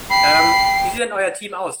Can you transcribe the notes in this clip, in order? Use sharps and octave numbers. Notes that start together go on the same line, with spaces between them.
G5 B5 C7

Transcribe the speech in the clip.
Ähm, wie sieht denn euer Team aus?